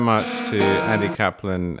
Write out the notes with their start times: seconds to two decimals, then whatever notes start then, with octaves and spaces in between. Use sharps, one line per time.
0.20 A#3 B3
0.60 E3 F3 A#4 D#5 G5